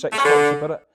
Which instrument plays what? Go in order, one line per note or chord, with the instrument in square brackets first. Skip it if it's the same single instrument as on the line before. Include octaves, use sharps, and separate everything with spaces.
[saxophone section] A3
C#4
D3